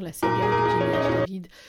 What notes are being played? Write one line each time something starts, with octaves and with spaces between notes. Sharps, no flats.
A#2 A#4
G#4
A#4
A#2
C#4
D#4
A#2 C#4